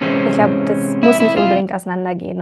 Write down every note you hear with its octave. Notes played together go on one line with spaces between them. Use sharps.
C3 E3 G#3 C4 C#4
E4
E4
F4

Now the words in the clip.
Ich glaube, Mhm. das muss nicht unbedingt auseinandergehen.